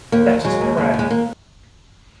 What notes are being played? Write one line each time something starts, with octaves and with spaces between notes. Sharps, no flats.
D#2 A#3
D#2
F#3 G#3
D#2
D#2
D#2
G#3
A#3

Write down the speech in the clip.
let us pray.